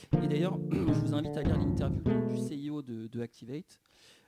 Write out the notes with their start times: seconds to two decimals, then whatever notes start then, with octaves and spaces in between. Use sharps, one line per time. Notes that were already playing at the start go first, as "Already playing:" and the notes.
0.13 D3 F3 A#3
0.87 A#2 D3 D#3 G#3
1.25 D3
1.45 G#1 C#2 F#2 F3
2.06 B2 G#3 A3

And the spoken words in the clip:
Et d'ailleurs, je vous invite à lire l'interview donc du CEO de, de Activate,